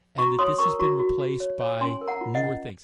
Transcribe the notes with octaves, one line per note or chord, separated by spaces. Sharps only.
F#4 A#5 C#6
C#5 C6 D#6
A#4 A#5 C#6
F#4 A#5 C#6
F#4
F#4
C#5
C#5
C#4 G#5 C6
A#4
F#5 A#5
F4
D#5 F#5
C#4